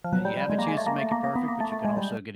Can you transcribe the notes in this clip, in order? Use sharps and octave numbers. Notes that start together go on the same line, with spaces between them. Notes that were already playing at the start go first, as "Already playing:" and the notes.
F3
F#3
G3
G3
G#3
A#3
G#3
A3
A#3
A3
A#3
A#3
B3
A#3
A3
A3
G#3
G3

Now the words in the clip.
you know you have a chance to make it perfect, but you can also get